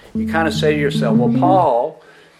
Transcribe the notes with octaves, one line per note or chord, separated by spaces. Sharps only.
F2 A3
F2
D#3
D#3
D#3 A3
A3
C3 A#3
A#3
C3 C4
D#4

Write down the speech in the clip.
you kind of say to yourself, well, Paul